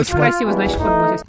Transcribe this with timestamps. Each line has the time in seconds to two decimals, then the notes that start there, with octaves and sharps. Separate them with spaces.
0.10 F4
0.45 E2 G2 B2 E3
0.80 E3 A3 D#4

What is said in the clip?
Очень сма- красивый, значит, кот будет, если